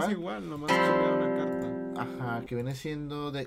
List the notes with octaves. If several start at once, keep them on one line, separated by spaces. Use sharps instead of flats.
F3 G3 C4 E4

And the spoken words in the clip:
Casi igual, nomás cambia una carta. Ajá, que viene siendo de...